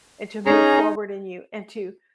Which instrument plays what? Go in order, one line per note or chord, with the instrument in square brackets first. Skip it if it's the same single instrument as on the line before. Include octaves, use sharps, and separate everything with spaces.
[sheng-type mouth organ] C#4 G#4 A#5 [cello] D#4